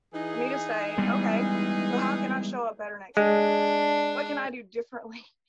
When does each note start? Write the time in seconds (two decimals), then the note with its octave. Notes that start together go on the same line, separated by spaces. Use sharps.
0.14 E3 D#4 G#4
0.98 G3 G#3 B3
3.17 G#3 D4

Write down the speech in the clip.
for me to say, okay, so how can I show up better next time? What can I do differently